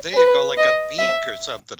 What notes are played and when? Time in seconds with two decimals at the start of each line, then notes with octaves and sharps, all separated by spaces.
0.17 B4
0.58 D#5
0.99 E5